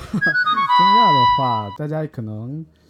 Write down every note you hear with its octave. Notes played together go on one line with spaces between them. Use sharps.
G#6
F#6
D#6
C#6
B5